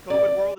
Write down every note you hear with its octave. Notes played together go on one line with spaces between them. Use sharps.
D5